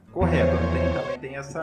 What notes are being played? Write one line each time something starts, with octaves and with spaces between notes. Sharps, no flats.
E2 E3 F3 C5 C#5